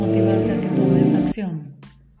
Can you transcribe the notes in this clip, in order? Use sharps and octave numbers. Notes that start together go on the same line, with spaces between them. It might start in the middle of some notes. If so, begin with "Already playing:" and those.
Already playing: A2 D#3 F#3 A#3 D4
C3